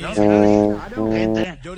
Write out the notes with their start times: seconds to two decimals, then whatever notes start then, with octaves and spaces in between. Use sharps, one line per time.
0.17 G#2
0.98 A2